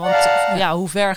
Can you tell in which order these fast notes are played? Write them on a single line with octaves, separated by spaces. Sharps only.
F#5 D5 A#5 F5 A5